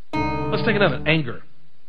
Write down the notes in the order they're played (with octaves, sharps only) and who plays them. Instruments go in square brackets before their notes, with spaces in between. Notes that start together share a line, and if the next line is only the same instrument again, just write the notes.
[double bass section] C2 D3 [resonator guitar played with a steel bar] D#4